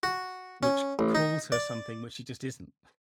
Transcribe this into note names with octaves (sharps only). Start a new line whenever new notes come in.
F#4
C#4
A1
D#4
D5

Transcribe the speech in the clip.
which calls her something which she just isn't.